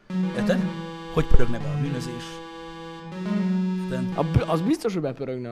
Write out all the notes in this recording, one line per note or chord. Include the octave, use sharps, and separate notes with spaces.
F#3
E3
G#3
F#3
E3
D3
E3
F#3
G#3
F#3
E3
E3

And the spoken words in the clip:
Érted? Hogy pörögne be a bűnözés? Érted? A, az biztos, hogy bepörögne.